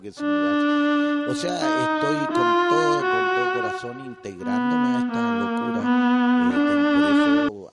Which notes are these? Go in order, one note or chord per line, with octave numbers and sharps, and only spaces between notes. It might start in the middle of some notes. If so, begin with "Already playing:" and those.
D4
D#4
F4
F#4
B3
A#3
B3
D4